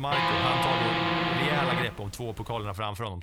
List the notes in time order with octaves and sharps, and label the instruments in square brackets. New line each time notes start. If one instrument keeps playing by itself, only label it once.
[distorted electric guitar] E3 F3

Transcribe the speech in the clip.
Marco, han tar då rejäla grepp om två pokalerna framför honom.